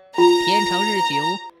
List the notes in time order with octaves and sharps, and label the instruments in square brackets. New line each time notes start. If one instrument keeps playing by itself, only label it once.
[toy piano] F4 [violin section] A#5